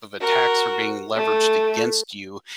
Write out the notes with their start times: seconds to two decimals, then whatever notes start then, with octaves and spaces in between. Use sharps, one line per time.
0.21 F#4 A#4
1.15 A3